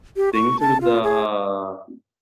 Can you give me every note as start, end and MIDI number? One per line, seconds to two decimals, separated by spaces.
0.16 0.30 67
0.34 0.57 85
0.60 0.81 81
0.81 0.99 65
1.03 1.21 68